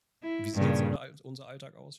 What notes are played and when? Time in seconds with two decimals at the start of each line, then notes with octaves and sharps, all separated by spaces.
0.23 E4
0.55 G2 A#2 C#3